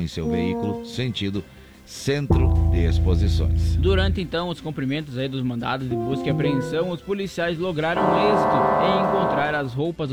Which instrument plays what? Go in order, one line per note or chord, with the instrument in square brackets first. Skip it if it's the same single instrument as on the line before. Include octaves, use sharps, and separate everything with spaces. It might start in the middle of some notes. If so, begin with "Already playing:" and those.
[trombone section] A#3
[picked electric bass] A1 E2 E3
[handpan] F4
C4
D#3
B4
[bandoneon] D#2 G#2 D3 G3 A3